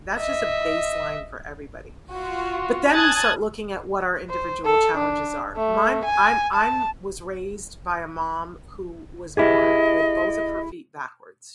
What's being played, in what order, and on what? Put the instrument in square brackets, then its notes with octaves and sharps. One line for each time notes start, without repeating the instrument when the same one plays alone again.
[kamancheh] D#5 E5
[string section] F4 F#4
G#5 A5 D#6 F#6 G#6 A6
[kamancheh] C5
A4
D4
A3
G#5
A5
[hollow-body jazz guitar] E4 G4 G#4 [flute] D#5